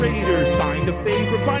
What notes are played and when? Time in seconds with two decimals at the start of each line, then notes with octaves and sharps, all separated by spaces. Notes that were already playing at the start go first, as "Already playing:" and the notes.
Already playing: D2 D3 F3
0.22 C5
1.08 A1 G#2 F3 B4